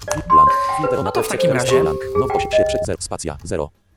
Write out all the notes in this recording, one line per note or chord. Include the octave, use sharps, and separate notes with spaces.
D5
C6
C#5
G5
B4
A4
C5
G4
G#4
G5
D#5